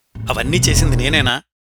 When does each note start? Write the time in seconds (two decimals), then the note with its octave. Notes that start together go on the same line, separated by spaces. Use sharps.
0.15 A1
0.30 D#3 G3
0.45 A#1 B2
0.63 E1 D4
1.09 A#1 G2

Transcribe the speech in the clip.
అవన్నీ చేసింది నేనేనా?